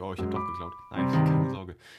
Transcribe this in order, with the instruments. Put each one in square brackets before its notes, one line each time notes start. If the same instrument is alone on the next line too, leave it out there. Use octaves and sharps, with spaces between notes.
[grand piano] F#2 G#3
B5 D6
C3 G3 C4
[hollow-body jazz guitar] G2 D#3